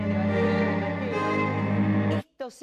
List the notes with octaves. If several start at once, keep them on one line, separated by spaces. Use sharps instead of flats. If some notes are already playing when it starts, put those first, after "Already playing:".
Already playing: G2 F3 G#3 D4
G4 A#4
G#2 D#3 G3 C4 G#4 C5